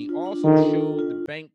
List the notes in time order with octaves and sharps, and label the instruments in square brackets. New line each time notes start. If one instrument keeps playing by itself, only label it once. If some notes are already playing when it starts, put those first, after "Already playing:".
Already playing: [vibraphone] D4
F4
D4
[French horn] D#3 [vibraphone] A4
[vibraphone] D4
F4
F4